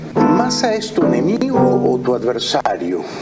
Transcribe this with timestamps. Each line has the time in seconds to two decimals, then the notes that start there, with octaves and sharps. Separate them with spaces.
0.16 D#3 G#3 B3 F4 A4 B4
1.01 E3 F3 G#3 C4 D4 E4
1.54 C#3 F#3 G3 B3 G4 A#4